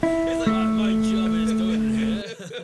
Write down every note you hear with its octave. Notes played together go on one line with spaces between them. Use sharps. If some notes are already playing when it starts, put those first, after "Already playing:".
E4
A3